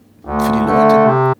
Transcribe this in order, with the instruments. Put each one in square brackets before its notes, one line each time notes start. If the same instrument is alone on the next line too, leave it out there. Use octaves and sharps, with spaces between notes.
[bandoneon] D2
D3 A3
C3